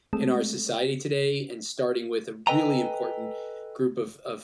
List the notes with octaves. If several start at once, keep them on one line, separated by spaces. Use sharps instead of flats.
G#3 A3 C4 A4
A4 B4 D#5 G5 G#5 A#5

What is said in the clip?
in our society today and starting with a really important group of, of